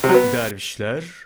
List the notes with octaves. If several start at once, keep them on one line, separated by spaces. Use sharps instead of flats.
C3
F#3
B3